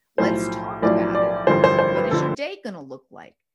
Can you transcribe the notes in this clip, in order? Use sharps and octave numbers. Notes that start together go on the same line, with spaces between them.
B1 A2 F3 C5
B1 A2 F3 D5
D5
A1 G2 D3 F3 C5
C5
C5
B4
D3 F3 A4